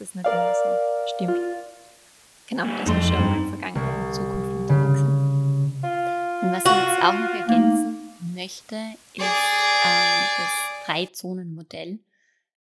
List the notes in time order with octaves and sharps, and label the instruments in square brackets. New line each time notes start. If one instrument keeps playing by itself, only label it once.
[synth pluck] A#4 D5 F5
F4
[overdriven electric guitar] A#2 G3
[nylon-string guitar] F2 A3 [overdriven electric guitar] D#4 C6
[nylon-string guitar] G2 C4
[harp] C2
C#3
[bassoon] F4
[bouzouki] F#4
[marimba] A3 D#4 [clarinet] A#3
[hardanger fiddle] G#4 D5